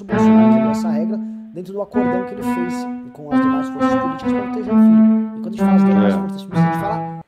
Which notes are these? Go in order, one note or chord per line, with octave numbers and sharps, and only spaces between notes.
A3
B3
B3
C4
C4
B3
A3
G3
E3